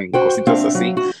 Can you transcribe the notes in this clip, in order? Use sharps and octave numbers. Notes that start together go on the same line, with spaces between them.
F#4 C5 G5
C4 D4 E5 F5
F#3
F#4